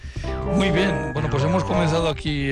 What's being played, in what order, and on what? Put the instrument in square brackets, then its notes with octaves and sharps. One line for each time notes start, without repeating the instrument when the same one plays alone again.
[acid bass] C2 [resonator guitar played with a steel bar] E4 G4
[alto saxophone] G3 [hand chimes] G#4
[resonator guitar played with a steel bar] E3 D#4 A#4 [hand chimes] G#6
[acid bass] A#2 [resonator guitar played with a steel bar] F3
[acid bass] G2 [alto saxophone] C#5 [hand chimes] B5
[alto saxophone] D#3 [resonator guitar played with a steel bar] D#4 [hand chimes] D#5 G#5 C6